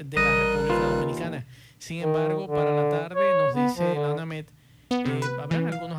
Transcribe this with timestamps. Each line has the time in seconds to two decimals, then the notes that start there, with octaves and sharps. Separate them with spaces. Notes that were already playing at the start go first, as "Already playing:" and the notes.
0.17 A1 G3 A#4 D#5 F#6
0.70 D#2 F4 B4
2.01 D#3
2.48 D3
3.15 C#5
3.55 B3
3.77 F3
3.95 D3
4.91 B3
5.05 C3
5.22 B4
5.51 E3
5.72 F5